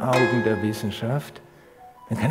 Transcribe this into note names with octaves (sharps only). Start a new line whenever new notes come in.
F3 G#4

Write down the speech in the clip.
Augen der Wissenschaft, dann kann